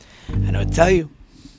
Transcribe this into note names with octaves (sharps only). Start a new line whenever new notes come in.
G1 D#3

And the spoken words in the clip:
I know what to tell you.